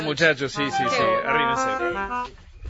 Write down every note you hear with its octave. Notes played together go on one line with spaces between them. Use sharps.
G#3
G5
D5
C#5
A#3
C4
F4
G3
B3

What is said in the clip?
muchachos, sí, sí, sí, arrímense.